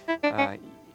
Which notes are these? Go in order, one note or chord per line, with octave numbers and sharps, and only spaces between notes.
E4
D4
C#4